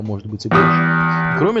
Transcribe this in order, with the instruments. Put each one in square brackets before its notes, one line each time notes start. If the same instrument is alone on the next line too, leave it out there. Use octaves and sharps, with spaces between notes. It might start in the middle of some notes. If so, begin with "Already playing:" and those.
[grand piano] E2 G3 D#6